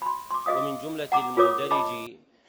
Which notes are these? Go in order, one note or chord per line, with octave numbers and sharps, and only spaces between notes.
B5 C6
C6 D6
G#4 D#5 F5 D#6
F#5 A#5 D6
F4 G#4 A#4 C#5 D6 D#6
D#5 A5 B5 D6